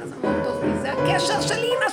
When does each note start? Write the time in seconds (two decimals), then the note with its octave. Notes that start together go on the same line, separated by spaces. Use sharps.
0.23 F1 E2 C3 D#3 G#3 B4 C#5
0.61 F1 E2 C3 D#3 G#3
0.92 C5
0.97 E1 D2 D3 B4 C#5
1.35 E1 D2 D3
1.71 C5 D5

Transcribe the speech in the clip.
הזה מאוד טוב, כי זה הקשר שלי עם